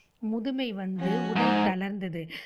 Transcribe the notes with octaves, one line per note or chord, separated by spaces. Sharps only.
F3 C#4 F#4
G#2 D#4 C5